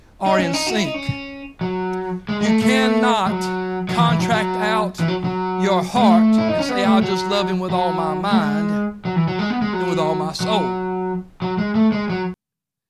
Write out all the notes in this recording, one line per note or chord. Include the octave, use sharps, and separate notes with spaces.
D#4
C#4
D#4
F#4
E4
D#4
C#4
F#3
G#3
G#3
A3
A3
G#3
F#3
F#3
E3
E3
F#3
F#3
E3
F#3
F#3
G#3
A3
E4
D#4
C#4
B3
A3
F#3
F#3
A3
G#3
F#3
E3
F#3
G#3
B3
G#3
F#3
F#3
F#3
G#3
A3
G#3
F#3